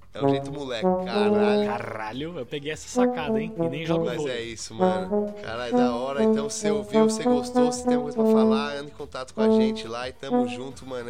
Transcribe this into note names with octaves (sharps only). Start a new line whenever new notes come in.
C#3
F#3
G#3
B3
A3
E3
E3
F#3
G#3
B3
A3
G#3
A3
B3
B3
B3
A3
A3
B3